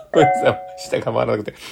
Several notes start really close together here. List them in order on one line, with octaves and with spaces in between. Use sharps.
E5 C#5 F#5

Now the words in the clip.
ごめんなさい。下が回らなくて。